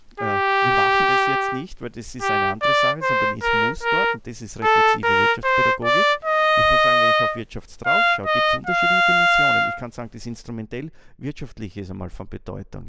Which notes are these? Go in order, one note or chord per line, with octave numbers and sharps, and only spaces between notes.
G4
G4
D5
C5
A#4
A#4
A4
A#4
C5
D5
D#5
F5
D#5
F5